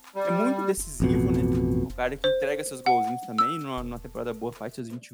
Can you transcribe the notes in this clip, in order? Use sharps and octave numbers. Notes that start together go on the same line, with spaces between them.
G3
A1 F2 B2
C5
F#5
E6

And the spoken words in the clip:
é muito decisivo, né? É um cara que entrega seus golzinhos também, numa, numa temporada boa faz seus 20